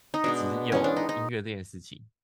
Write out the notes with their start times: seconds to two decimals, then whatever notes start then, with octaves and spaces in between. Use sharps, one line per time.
0.14 D#4
0.24 B2 G#3 B3 D4
0.72 E3 G#3 B3 C#4
0.84 D4
0.96 D#4
1.09 D#4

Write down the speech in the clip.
只有音乐这件事情，